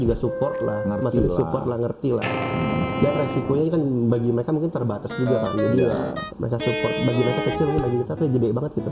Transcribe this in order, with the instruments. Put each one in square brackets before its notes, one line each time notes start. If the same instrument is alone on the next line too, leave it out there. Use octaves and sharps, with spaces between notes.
[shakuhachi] C5
[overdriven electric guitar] B1 G2 [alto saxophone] C4
[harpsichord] A#3
A2
D5
C#4
G#5
C2
D#5
[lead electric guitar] D#4 [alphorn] A4
[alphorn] G#2 [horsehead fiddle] G#4 G#5
[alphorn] G4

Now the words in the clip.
juga support lah, Ngerti maksudnya lah. support lah, ngerti lah. Dan resikonya kan bagi mereka mungkin terbatas juga kan. Jadi Iya. ya mereka support. Bagi mereka kecil mungkin bagi kita tuh gede banget gitu.